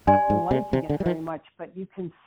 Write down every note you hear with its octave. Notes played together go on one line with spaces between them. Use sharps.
G2 G4 D5 G#5 C6
G#2
C3
C3
D3
G3
F3